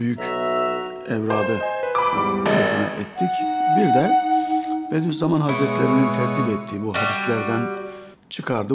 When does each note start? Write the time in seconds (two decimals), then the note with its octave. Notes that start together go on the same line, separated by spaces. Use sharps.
0.18 B1 F#4 E5 A#5
1.30 C5
1.61 D#5 G#5
1.83 B4
1.95 B5 D6
2.12 E2 G#2 G3
2.46 G#1 G#3
3.16 F#5
3.39 D#4
5.49 B2 G#3 E4 C#5
6.94 G3 F#4